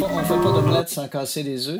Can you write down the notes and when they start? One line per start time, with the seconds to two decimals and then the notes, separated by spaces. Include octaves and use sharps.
0.04 F3 C#4
0.17 E3 G#3 D#5 C#6
0.30 F#3 F4 G#5
0.45 A2 C3 G3
0.66 A#2 F3 A3 E4 F4 A5 D6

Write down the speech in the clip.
Pas- on fait pas d'omelette sans casser des œufs?